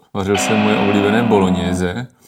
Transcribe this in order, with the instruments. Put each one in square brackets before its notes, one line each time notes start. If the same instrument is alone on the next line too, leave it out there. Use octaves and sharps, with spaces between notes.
[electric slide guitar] G3 C4 C5 D5 D#5 F#5